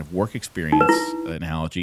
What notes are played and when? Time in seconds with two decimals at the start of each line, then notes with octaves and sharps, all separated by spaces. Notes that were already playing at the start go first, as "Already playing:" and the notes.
0.72 D#4
0.81 B4
0.89 E4